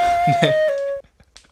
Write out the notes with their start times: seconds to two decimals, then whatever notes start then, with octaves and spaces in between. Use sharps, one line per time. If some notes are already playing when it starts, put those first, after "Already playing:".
Already playing: F5
0.44 D#5
0.69 C#5